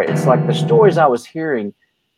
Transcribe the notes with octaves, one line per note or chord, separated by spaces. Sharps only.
D2 A#2 D#3 F3 G3 B3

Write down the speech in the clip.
It's like the stories I was hearing,